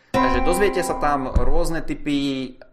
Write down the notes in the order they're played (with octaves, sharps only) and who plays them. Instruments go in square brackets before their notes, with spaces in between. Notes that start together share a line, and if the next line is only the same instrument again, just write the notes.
[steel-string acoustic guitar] C4 G5 [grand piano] F#5 B5 C6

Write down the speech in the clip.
Takže dozviete sa tam rôzne typy